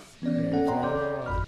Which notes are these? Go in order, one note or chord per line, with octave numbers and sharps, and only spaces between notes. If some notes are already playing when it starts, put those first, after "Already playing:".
E3 B3 C#4 D5
C4 C#4 A4 F#5
C#5 D#5 F#5 G5 A#5 C6
A4 D5 D6 G6
G#1 F2 B5 F6